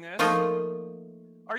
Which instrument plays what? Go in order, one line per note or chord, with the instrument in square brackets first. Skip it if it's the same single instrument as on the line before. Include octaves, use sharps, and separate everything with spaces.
[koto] F3 A3 A#3 D#4 F4